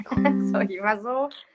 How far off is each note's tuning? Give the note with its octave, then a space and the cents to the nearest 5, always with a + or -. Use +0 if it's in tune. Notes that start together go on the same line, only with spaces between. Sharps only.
G3 +0 C4 +0